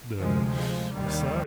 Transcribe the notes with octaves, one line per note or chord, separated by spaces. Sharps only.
D2 C3 F3 G#3
F3 G#3
D#2 D#3 G3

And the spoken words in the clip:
De ça.